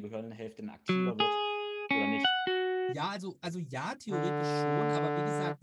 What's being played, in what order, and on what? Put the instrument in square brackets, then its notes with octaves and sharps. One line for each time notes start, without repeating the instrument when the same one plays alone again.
[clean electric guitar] F#3
G#4
C#4
F#5
F#4
[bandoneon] D3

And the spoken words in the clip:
Gehirnhälfte aktiver wird oder nicht. Ja, also, also ja, theoretisch schon, aber wie gesagt,